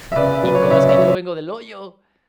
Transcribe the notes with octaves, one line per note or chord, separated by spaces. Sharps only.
E5
C#3 B4 D5
F#3 B4
C#5
D5
C#3 C#5 E5
C#5 E5
F#3